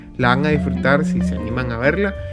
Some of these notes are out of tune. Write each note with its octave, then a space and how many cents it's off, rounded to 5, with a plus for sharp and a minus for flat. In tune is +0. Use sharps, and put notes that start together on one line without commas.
F#3 -30
F#3 -45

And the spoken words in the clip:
la van a disfrutar si se animan a verla,